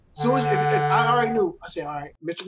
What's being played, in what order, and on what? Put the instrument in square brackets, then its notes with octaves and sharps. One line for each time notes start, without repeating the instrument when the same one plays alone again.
[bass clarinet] D3 [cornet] F#5